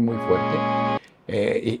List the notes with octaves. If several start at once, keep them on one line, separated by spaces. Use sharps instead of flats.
A#2 G#3 C#4 G#4